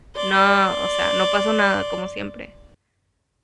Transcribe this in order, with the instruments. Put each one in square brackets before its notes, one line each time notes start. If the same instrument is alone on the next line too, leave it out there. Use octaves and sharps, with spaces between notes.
[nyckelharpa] D5 C6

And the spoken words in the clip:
No, o sea, no pasó nada, como siempre.